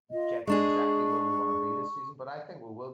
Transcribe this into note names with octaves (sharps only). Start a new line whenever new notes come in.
F4 D#5
G#3 D4 G#4 C#6